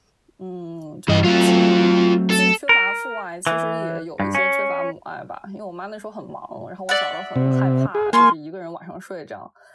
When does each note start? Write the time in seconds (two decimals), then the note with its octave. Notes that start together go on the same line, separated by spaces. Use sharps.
1.08 G2 C#3 E3 D#5
1.24 F#3 A3 C4 F4 A4
2.31 A4
2.69 A#4
3.47 E3
4.20 G2
4.35 C#4
6.89 D5 E5 F#5
7.36 C3
7.95 G#4
8.13 A#3 F4 G#5 C6 C#6